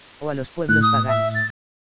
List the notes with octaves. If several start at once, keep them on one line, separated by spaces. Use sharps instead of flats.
A2 F#6
D#6
E5
A6